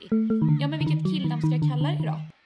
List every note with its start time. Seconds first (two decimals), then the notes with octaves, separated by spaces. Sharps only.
0.12 A3
0.30 A3
0.42 D#3
0.48 D3
0.81 D3
0.87 D#3
1.05 F#3
1.24 D#3
1.44 D#3
1.62 D3
1.81 D3
2.00 D#3